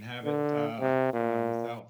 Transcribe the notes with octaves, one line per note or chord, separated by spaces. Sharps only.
D3
C3
A#2